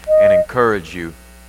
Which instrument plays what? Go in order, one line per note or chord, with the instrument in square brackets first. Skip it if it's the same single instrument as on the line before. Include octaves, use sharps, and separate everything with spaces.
[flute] D#5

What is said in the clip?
and encourage you